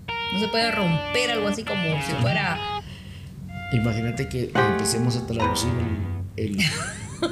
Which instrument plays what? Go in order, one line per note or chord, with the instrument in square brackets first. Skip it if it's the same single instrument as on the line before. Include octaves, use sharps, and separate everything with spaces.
[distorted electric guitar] A#4
D4
D4
C#3
G4
G#4
[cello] F5
[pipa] G#3 C4 G#4 [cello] A3 [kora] G4 F#5
[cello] E2 B3 [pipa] C3 B4 A#5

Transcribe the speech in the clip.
No se puede romper algo así como si fuera... Imagínate que empecemos a traducir el, el,